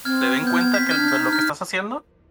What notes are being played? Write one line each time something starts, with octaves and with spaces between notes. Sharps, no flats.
C4 F6 G#6
B3
G6
G#6
C4 G6 B6
F6 G#6
D4
G6 B6
D#4
F6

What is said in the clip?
te den cuenta que, de lo que estás haciendo?